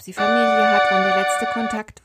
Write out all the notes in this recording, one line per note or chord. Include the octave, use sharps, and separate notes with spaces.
D5 F#5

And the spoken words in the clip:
sie Familie hat, wann der letzte Kontakt